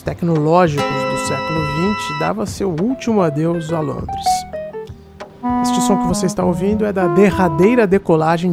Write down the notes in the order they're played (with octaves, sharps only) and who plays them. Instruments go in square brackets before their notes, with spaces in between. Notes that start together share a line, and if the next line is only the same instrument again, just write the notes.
[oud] G#3 C4 [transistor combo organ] B5 E6
[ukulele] E5
E5
E4
C5
B4
F#4
G5
F#5
D#5
A4
[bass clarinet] B3
G#3
F#3
F4
E4